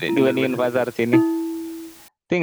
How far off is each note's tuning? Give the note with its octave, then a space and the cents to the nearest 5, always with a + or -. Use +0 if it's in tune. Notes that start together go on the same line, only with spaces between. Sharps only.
E4 +35
E4 -5